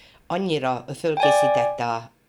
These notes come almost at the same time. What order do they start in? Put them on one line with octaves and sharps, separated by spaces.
G5 G#5 D5